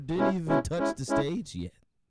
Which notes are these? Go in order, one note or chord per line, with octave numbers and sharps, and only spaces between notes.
B2 G#3 C#4 E4
B2 G#3 C#4 E4
G#3 C#4 E4
G#3 C#4 E4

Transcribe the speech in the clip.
Didn't even touch the stage yet.